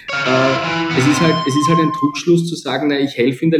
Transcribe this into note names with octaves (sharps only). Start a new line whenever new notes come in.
C#5 F5
E4 F4
E3
C3 B3
C6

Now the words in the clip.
äh, es ist halt, es ist halt ein Trugschluss zu sagen, na, ich helfe in der